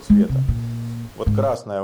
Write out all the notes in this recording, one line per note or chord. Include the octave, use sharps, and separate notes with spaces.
G#3
C3
A#2
G#2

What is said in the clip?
цвета. Вот красная